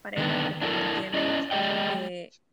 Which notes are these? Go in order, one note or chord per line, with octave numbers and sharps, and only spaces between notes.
D3 D#3 B3 D4
D4 E4 F#4 A4 A#4
C#4 E4 D5 D#5
G#3 G4 D5 D#5 G5